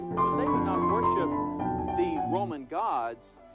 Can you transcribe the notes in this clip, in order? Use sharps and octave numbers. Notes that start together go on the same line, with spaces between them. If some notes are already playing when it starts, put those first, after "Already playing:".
Already playing: F3
F1
C6 D6
D3
B5 C#6
F2
F3 C#6
C6
B5 C#6
F1
A#5 C6
D3
A5 B5
F2
B1 G5 A5
B1 G#5
G5 A5
F3
F#5 G#5
A#2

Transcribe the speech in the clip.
When they would not worship the Roman gods,